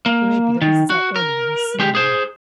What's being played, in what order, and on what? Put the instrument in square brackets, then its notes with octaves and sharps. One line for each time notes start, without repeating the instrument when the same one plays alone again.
[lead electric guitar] A#3
D#3
F#4
A#4
G#3 G4
G#4 C5